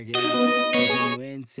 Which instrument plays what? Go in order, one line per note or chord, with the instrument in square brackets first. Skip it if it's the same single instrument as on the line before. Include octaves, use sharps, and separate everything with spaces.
[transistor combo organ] F#4 [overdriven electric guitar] D#5
[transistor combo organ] D#4
B3
[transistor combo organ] B3 [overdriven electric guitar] C#5
[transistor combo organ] G#4